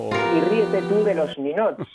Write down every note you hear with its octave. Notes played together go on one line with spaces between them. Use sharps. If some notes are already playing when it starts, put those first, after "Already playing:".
F3 F#3 B3 F4 G4 A#4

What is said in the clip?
y ríete tú de los ninots.